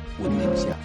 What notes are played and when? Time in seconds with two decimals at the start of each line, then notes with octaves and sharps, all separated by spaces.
0.24 C#2 C#3 F3 A#3 C#4 C#5
0.45 C5